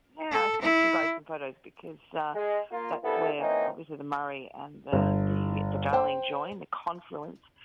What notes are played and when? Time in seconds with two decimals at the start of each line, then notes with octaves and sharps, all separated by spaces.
0.31 A4
0.62 E4
2.35 G#3
2.72 A#3 F4
3.04 C2 G2 E3 B3 E4 A4
3.39 E3 A#3 C4 C#4 D#4
4.93 G1
5.93 C5 G5